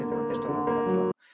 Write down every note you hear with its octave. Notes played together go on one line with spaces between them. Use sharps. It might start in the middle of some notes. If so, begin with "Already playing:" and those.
Already playing: D3 A#3
A#3
A#3
D3
A#3
F#3